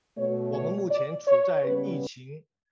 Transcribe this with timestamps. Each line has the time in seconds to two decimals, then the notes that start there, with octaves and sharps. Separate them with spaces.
0.17 B2 A3 C#5
0.54 C#5
0.90 D5
1.28 C#5
1.64 C#3 G3 B3 B4